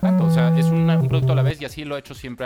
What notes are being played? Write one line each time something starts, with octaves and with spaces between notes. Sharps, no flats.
F#3
E3
C3
C3
C3